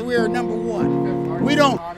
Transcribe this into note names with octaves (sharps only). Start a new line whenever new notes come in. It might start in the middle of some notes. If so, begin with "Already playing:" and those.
Already playing: F3 A#3 F4
F3 A#3 F4
C#3 F3 A#3 F4
C#3 F3 A#3 F4